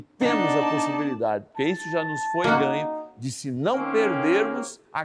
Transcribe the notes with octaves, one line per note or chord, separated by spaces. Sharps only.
B3 D4 D#4 D5 A5
A5
A#3 D#4 F#4
D#3 A#3 C4 C#4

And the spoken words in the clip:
temos a possibilidade, porque isso já nos foi ganho, de se não perdermos a